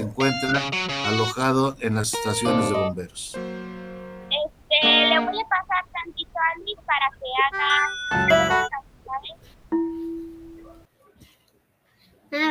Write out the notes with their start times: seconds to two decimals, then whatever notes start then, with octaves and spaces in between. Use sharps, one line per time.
0.21 F5
0.54 C#3
0.73 F#3
0.89 C#3
1.04 F#4
2.14 A#4
2.45 D#2 C3 A4 D5
2.74 D#5
3.34 F#3 A#3 C5
4.83 A#3 D4 G#4 F#5
7.53 G4
7.70 F#6
8.11 C#2 F#2 A4 A5
8.30 G3 E4 E5 F#7
8.50 F#4 A4 F#5 B5
9.72 E4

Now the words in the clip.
encuentra alojado en las estaciones de bomberos. Este, le voy a pasar tantito a Luis para que haga a